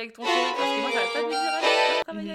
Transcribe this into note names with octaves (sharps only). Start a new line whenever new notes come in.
F4 F#4 A4 B5
C#4 G#4 B4 C#5
A#3 D6
G5 F6
E4 G4 A4 B4 D5 D#5